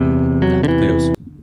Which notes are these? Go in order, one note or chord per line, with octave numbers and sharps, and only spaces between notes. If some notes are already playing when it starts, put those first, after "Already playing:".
Already playing: E2 C3
F#3
D3
E3